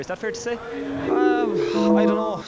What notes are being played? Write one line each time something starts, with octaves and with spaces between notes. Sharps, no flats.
A#4
C#4
D#4 F#4 G4 A#4
F4 G#4 A4
G#3 E4 B4 E5 A#5 C6
D6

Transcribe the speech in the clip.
Is that fair to say? Um, I don't know.